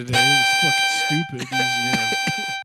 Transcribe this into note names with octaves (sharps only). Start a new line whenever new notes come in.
G5
G5